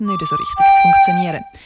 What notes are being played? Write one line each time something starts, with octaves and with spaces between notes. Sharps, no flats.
D6
G5